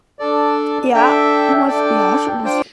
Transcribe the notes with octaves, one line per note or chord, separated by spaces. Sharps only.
D4 A4 D5
D4 A4 E5 G5
D4 A4 D5 G5
D4 F4 C5 G5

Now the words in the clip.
Ja, muss, ja, muss ich